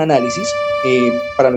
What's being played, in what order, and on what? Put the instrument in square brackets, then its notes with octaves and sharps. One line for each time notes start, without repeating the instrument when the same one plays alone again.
[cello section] D5